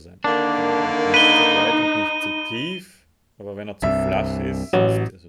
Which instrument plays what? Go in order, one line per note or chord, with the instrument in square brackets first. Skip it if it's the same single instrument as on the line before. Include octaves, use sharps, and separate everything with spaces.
[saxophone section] D3 D#3 A#3 [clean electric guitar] D4
[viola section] D#4 [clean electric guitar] B4 [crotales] D#7 G7
[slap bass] C2 G2 [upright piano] E5
[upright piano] A1 [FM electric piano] F#3